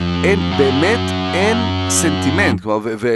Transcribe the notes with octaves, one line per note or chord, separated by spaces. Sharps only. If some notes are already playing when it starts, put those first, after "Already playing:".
Already playing: F2
F#2